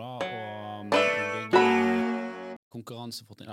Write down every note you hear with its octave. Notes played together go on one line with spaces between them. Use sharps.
F#3
A3 D4 B4 E5
F#2 F#3 A#3 F#4 G#4 A4 B5